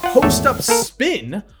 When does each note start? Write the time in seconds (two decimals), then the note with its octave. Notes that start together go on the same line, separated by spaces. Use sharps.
0.03 F4 F#5
0.22 G#1 E2 A3 A4 C#5 E5
0.68 A#3 A4 A#4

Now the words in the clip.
post up spin